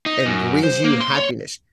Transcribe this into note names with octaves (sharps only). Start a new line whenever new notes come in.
D#4
F#2
C5
A#3
C6
C#5